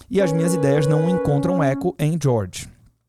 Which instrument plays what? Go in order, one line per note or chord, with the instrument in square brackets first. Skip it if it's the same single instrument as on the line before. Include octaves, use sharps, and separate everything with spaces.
[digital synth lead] C#4 [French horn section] A#4 B4